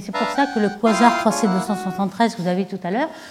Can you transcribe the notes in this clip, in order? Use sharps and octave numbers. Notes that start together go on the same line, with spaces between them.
D4 B4 E5 F5 A5 A#5
F#5 G5
E4 F4 F5 G5 C6 D#6
D4 F4 G#4 C#5
A#3 E4 F#5
F#4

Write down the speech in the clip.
C'est pour ça que le quasar 3C273 que vous avez tout à l'heure,